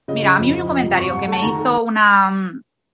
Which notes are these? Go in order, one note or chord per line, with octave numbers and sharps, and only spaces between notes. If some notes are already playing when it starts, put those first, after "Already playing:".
C#3 D#5
C#3
F2
F3
F3
C3
C2 C#6
C2
A3 A5
D#3 A#5
A3